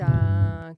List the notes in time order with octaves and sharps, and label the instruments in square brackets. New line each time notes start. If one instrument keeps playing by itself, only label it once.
[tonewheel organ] C#3
B2
G2